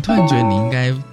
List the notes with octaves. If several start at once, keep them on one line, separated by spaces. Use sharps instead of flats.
C#4 E5
E4 C#5
C#4
E4